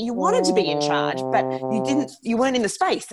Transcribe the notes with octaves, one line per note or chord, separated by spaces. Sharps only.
F#3
D3
C3
C3